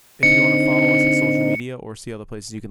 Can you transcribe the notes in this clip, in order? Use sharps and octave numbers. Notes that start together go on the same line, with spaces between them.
D3 C4 D#4 C#7